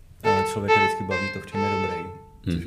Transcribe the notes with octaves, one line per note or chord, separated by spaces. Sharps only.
A4
A4
C5
A4